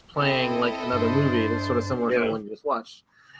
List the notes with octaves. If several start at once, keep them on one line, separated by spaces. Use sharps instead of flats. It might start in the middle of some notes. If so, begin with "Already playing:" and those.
C4 E4 A4 D#5
G2 D4 C5